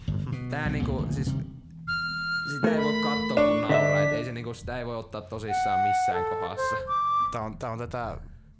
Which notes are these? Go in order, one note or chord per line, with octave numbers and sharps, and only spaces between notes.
G1
B2
B1 C3
C#2 A#2 C#3 G#3
D1 A#1 D3
C3 D#3 G3
F6
A3 A#4
B5
D4 C#6
D3 D#5 E5 B6
F#5
A4
C5
D6